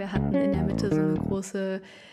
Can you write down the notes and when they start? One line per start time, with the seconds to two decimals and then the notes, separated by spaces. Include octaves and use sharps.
0.15 C#2
0.34 C#4
0.53 D#2
0.70 A1
0.91 D#3
1.16 D#1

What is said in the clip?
Wir hatten in der Mitte so eine große